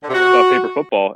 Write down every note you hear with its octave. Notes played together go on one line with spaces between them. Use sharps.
D3
C3
F#4